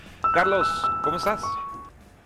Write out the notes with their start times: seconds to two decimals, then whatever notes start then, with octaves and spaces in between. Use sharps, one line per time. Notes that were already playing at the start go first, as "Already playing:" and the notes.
0.24 E6
0.34 F#6
0.43 E6
0.52 F#6
0.61 E6
0.84 E6
1.04 E6
1.23 E6
1.43 C#6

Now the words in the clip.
Carlos, ¿cómo estás?